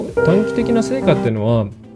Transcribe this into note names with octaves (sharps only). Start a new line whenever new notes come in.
C2 A#4
C2
G3